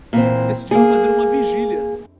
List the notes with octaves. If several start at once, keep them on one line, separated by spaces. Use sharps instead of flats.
A#2 E3 C4
A#3 G#4